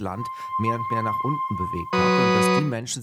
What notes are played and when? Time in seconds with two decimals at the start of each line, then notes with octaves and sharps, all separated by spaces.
0.15 C6
1.93 F#3 B4 D#6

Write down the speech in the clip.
Land mehr und mehr nach unten bewegt hat und dass die Menschen